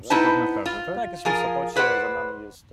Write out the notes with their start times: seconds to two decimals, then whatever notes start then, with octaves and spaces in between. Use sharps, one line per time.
0.10 B3 D#4 E4 B4 C5 A5
0.66 F4
1.25 F3 F4 G#4 A#4
1.76 G#4 B4 C5 D5 F#5